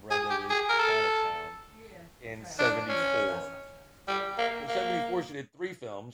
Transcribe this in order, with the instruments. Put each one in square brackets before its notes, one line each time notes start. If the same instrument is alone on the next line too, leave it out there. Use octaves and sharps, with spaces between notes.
[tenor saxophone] G#4
G4
G#4
A#4
A4
D4
C#4
G3
A#3
A#3